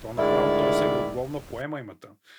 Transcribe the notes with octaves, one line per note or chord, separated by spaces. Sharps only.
D2 G#2 D#3 E4 F4 D5